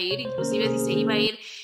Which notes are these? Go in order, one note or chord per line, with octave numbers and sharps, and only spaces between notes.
C3 C#5
C5
D#3 A#3 C#4 A#4
G#4
A#4
C3 G#4
D#3 A#3 C#4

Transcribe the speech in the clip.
ir, inclusive si se iba a ir